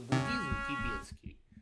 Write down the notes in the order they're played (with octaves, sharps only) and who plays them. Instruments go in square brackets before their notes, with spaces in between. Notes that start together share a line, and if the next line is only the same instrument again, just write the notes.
[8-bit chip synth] C3 [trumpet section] C#4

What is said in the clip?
буддизм тибетский,